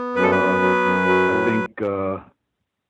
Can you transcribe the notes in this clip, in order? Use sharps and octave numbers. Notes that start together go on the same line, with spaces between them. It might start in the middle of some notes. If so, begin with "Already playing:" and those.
Already playing: B3
F#2 B4
A4
B4
B3
F#3
F#2
F#3
A2